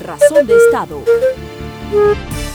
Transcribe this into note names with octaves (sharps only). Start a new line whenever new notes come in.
D5
D5
A#4
A#4
C5
G#4